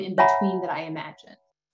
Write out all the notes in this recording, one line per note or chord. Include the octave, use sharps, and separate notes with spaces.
C#5 E5 F#5 G#5 A#5 B5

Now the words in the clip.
in between that I imagined?